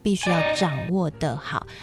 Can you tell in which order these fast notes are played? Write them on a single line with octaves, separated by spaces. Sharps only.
G#5 D5 G5 A#5 D#5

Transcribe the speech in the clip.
必须要掌握的好。